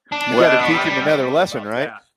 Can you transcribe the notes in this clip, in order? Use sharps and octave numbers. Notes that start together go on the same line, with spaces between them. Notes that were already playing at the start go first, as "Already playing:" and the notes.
D4
B3
G3
G3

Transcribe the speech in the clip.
you well, got to teach him I, another I lesson, right?